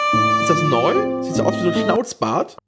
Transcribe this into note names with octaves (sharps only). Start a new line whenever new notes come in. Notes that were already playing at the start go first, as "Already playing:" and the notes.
Already playing: D5
A2
F3
C4
A2 D#5
A3